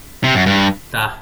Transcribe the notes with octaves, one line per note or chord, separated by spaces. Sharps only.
C3
F#2
G2